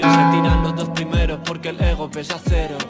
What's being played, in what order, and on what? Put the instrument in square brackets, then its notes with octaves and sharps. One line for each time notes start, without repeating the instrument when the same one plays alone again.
[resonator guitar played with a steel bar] E3 C#4 C5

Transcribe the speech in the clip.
Y se tiran los dos primeros porque el ego pesa cero.